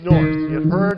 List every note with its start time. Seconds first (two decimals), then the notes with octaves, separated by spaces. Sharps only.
0.10 D#3
0.69 F#3